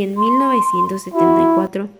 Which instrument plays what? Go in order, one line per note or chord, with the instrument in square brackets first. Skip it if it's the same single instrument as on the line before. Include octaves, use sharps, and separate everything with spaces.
[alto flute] C6
[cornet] E4 [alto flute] F#4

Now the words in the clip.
en 1974